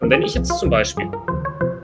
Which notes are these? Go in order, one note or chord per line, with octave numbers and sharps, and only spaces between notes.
D#2 C#3 F3 A#4
G#4
G#4
C2 C3 F3
F4
C#2 C#3 F3
G2 F3 G#4
A#4
D#2 C#3 F3 C5
C#5
C3 F3 C5